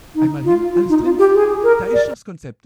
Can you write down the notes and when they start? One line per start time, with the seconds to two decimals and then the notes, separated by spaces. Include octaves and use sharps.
0.15 D#4
0.45 F4
0.74 F4
0.89 D#4
1.04 F4
1.19 G4
1.34 G#4
1.64 A#4
1.94 D5